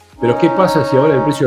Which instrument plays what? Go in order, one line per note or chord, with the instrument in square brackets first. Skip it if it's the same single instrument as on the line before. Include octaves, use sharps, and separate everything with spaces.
[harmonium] C#4 D#4